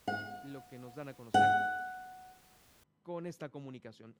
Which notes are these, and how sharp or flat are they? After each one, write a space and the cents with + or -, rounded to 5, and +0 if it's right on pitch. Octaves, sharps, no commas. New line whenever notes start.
F#5 -35
F#5 +5